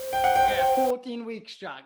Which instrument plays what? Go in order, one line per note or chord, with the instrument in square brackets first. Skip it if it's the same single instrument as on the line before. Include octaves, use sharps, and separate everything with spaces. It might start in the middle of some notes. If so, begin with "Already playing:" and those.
Already playing: [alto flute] C5
[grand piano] G5
F#5
G5
G5